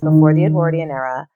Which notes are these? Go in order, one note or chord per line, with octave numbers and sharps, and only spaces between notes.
D#3